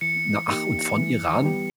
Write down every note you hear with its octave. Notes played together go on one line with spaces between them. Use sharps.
E3 C#7
A#3 D#4 G4
E3
G3 B3 G4